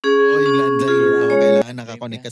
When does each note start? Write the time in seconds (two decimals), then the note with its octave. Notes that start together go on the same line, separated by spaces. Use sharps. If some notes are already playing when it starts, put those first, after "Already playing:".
0.04 C#4 G#4
0.46 C#4
0.88 F4 G#4
1.30 G#3 C#5